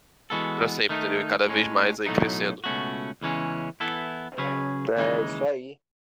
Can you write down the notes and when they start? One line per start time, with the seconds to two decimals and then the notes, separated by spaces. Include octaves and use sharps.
0.30 E3 G#3 B3 F#4 A4
0.89 D#3 A3 D#4
1.47 A2 G#3 C#4
2.06 B1 A2 F#3 A3 D#4
2.64 C#2 B2 A3 C#4 F#4
3.21 E2 C#3 E3 G#3 C#4
3.80 E3 B3 E4 A4
4.38 C#3 F#3 C#4 G#4 B4
4.96 D#2 C#3 E3 G#3 D#4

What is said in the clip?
para sempre, entendeu? E cada vez mais aí crescendo. É, isso aí.